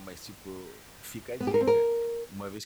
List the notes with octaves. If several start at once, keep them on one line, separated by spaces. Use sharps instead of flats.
B3
G4
A#4
C4
A#4